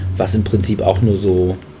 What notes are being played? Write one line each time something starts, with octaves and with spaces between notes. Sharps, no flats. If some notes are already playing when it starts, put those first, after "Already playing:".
Already playing: F#2
F#2
E2
G2
F#2